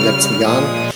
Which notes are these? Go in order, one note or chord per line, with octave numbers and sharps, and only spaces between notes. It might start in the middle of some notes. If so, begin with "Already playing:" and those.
Already playing: C#3 G3 F6
A#2 F3 G#3 D#6